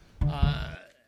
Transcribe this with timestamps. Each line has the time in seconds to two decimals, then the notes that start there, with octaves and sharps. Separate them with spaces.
0.21 D3
0.42 D3